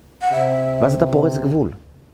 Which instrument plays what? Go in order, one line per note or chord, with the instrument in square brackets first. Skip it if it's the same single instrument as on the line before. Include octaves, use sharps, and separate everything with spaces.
[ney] F#5
[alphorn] C3 [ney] E5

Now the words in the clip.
ואז אתה פורץ גבול.